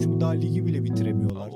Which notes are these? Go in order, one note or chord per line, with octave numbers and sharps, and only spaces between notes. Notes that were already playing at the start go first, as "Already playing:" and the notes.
Already playing: A2 E3 B3 F#4
A2 F#3 B3